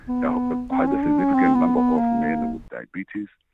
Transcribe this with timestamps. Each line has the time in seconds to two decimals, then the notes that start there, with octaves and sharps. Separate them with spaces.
0.08 B3
0.71 C4
0.87 C#4
1.02 D4
1.19 C#4
1.34 C4
1.55 B3
1.76 B3
1.98 A#3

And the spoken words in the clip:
uh, quite a significant number of men with diabetes,